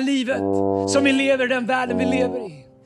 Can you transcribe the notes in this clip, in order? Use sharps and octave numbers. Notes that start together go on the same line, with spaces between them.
G2
F#2